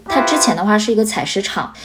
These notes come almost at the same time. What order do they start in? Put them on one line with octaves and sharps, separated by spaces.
G4 E4 F4 C5 B4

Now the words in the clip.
它之前的话是一个采石场。